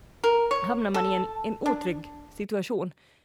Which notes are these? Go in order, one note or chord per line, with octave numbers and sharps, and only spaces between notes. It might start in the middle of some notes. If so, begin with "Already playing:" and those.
A#4
C#5
A4
D4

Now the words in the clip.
hamnar man i en, en otrygg situation.